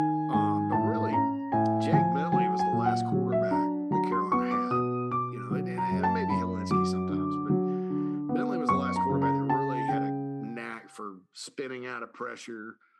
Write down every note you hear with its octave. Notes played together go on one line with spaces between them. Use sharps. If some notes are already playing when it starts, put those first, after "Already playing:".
Already playing: D#3 G#5
G#2 G#5
A2 A5
C#4 A#5
A2 G#5
F3 G#5
F#3 G#5
G#5
A#2
F#5
F#3
E5
D4 A#5
F#3 A#5
C6
B3 C#6
D6
B2 D#6
B2 D6
F#3
A#5
F#2
A5
F#2 B5
F#3 D6
D3
F#3
D3
B3
F#2 C#6
A#5
C#3
A#5
C#3 A5
C#3 G5